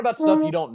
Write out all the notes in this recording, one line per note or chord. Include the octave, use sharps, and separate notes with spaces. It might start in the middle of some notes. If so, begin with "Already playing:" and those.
D#4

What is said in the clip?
about stuff you don't